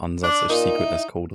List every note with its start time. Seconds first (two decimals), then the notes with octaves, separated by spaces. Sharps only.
0.24 D4
0.49 A#2 D#4
0.78 E4